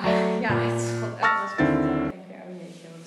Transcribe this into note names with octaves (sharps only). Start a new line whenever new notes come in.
F#3 A3 D5 E5
A#2
A5 C#6 E6 F6 A6 A#6
D#2 D3 C4 E4 A6